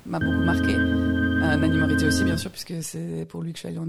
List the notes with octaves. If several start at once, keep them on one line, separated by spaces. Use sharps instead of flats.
F2 A#2 A3 C4 D#4 G6